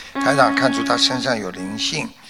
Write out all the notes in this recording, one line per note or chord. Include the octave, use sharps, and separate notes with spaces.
C#4
C#4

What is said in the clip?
台长看出他身上有灵性，